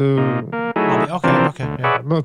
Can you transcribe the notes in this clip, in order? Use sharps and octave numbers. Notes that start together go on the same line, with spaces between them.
A#2 D#4
A#3
F#3 A3 D#4 E4 G#4
C3 E3 F3 C4 D4 A#4
D2
G#4 B4 C#5 D5 E5 F#5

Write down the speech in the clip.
uh, Labi, ok, ok. Jā. Nu,